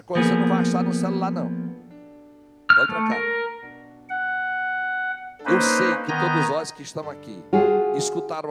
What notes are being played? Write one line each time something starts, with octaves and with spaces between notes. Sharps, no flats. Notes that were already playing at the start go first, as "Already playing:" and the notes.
F3 A#3 B3 G#4
F6
A3
A#4
F#5
A#3 C#4 D#4 B4 C5
D#3 B3 G#5 A#5 G6 A#6
F4 F#4 G#4